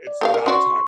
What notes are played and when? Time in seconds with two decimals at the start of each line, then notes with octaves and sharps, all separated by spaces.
0.07 D5
0.21 A3 G4 F5
0.34 A#4
0.46 C#4 F#4 D5 C6 C#6